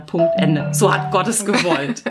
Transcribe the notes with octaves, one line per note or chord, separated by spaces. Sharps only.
E5
F#3
D3
G4
F#5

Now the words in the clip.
Punkt. Ende. So hat Gott es gewollt.